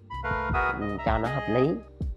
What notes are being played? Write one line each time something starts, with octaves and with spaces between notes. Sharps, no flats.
B5
A3 A#4 B4 F5
B3 F#4 G#4 A#4 E5 D#6
D#5
E5 A#5
G#4 D#5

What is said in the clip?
ừ, cho nó hợp lý